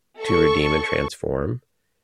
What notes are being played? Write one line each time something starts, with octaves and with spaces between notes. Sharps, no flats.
A4 C#6